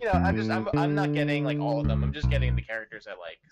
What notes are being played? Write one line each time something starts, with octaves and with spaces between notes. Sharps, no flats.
F2
A2
D3
C#2
B1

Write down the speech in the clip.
you know, I just I'm I'm not getting like all of them. I'm just getting the characters I like.